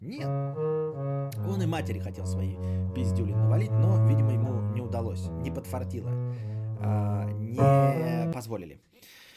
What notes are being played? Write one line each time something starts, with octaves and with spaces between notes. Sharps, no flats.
C#3
D#3
C#3
A2
F#2
F#2
F#2
F#2
A2
A2
G#2
F#2
E2
F#2
B2
A2
G#2
C#3
E3